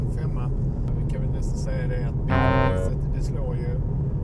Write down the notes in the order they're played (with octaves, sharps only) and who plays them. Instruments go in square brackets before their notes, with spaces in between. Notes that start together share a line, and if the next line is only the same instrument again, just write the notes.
[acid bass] F#2 [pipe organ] C3